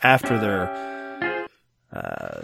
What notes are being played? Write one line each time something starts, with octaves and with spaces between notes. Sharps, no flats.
C#4 G4 E5
F4 G#4 C5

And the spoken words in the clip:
after their uh,